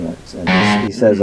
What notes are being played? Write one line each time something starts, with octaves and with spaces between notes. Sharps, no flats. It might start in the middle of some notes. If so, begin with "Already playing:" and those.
F#2
G#2